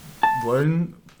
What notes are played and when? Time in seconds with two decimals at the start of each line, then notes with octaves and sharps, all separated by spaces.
0.23 A5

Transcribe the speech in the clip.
wollen,